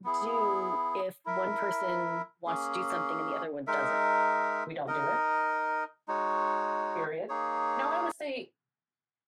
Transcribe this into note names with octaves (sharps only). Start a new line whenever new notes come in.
B3 E4 G#4
E4 A#4 E5
A#3 C#4 G#4
G#3 D#4 A#4 E5
D#4 A#4 D#5
G#3 D#4 F#4 C#5
A#3 D#4 G#4 C#5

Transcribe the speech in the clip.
do if one person wants to do something and the other one doesn't? we don't do it. Period. Now, I would say